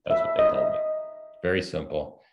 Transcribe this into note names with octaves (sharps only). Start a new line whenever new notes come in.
E5
D#5